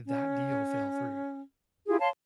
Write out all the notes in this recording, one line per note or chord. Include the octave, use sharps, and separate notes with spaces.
C#4
E4 F4 G4 G#4
C#5 F5 A5 C6